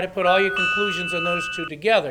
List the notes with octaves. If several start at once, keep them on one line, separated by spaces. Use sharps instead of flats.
D#6 F#6
D6 F#6 E7 F#7
D6 F#6
D#6 G6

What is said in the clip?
to put all your conclusions on those two together.